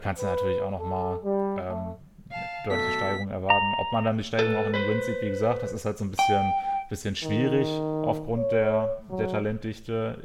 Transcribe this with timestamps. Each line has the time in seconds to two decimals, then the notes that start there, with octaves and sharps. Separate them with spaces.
0.18 B4
0.79 A4
1.24 G3
1.68 A3
2.31 F5 A5
2.70 B2 F#3 A3 A4 B6
3.50 A#5
4.39 A4 B4
4.74 B4 C5
6.19 G5
7.24 D#3
8.36 C#5
9.10 F#3